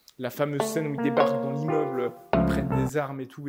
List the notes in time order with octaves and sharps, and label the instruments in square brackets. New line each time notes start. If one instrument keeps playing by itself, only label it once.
[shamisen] A3
[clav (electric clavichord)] A#3
[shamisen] C5 C#5
[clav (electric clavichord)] F4 G4 B4
[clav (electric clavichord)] C#2 F3 [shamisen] A3
[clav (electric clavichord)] C2 A4